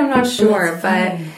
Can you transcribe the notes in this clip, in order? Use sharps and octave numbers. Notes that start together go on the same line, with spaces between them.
B3
G#3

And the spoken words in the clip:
I'm not sure, but